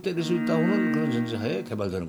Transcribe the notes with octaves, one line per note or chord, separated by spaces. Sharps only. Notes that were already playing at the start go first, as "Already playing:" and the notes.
D#3 A#3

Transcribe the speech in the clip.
때릴 수 있다고는 그런 전제하에 개발되는